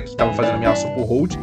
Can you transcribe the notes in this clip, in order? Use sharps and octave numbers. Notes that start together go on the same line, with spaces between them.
E3 E5
E3 D5
D4 E5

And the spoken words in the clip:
que tava fazendo ameaça pro Holt.